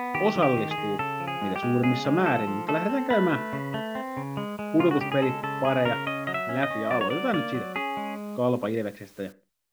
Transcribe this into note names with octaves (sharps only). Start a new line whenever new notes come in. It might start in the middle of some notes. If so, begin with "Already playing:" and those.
Already playing: B3
D#3 G4
D#3
G4
D#3
G#4
D#3
C#3 A4
F3
G#4
G#3
G4
G#3
C#3 G#4
G#3
F3 A4
F3
A3 A4
C4
A3 B4
A3
C#3
A3
C4
C#3
G#3
G#3
C#3 F4
F#4
C#3 G4
G#4
G#3 A4
C#3 A4
C#3 G#4
C#3 A#4
C#4 D#5
F#3 D#5
E5
C#4
D#5
C#4
F#3 D5
C#5
F#3 D5
A#3 D5
F#3
C#4 G#4
G#3